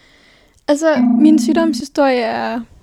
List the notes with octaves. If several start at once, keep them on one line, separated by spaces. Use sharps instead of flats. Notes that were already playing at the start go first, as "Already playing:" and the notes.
A3 B3